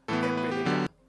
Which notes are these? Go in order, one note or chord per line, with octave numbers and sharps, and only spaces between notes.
A2 E3 B3 A4
B4
B4
G4
D3 F#3 B3